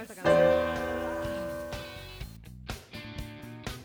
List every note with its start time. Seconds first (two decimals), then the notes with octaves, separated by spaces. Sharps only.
0.24 E2 C5 D5